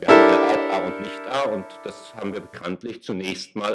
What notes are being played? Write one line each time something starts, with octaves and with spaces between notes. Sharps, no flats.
D4 E4 G4 A4 A#4 E5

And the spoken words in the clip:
Wir haben eine Art A und nicht A und das haben wir bekanntlich zunächst mal